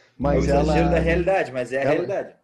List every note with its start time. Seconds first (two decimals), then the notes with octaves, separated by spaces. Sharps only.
0.22 C2 E3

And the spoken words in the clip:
Mas é o exagero ela, da realidade, mas é a ela, realidade.